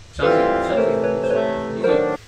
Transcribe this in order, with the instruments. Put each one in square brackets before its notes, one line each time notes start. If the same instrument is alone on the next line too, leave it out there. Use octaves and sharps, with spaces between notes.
[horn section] E3 G3 C4 F4 [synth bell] A4 B4
[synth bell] C#5
[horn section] C3 E3 A3 [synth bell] A#4 C5
[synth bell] B4 C#5
C5
[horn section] C3 E3 A3 [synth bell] B4 C#5
[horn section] D#3 F#3 A3 D4 [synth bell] A#4 C5